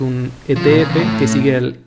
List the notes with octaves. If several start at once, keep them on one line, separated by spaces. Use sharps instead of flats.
F3
A#2
C#3
E2
A2